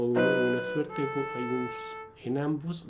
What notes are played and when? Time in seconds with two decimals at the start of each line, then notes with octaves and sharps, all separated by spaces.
0.16 F#3 D#4 B4 C5
0.91 A4